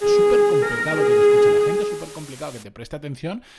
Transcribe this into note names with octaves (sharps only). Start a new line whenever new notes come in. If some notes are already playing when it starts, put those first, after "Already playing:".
Already playing: G#4
A#4
G#4